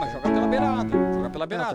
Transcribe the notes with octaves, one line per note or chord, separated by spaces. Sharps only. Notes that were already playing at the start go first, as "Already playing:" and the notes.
Already playing: G#5
A3 C#4 E4
A2 F#5
F#3 C#4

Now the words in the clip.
mas joga pela beirada. Joga pela é beirada.